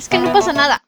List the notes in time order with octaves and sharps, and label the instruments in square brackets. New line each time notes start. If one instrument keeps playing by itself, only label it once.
[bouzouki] E3 [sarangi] B3
[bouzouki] E3
A3
A3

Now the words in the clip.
Es que no pasa nada.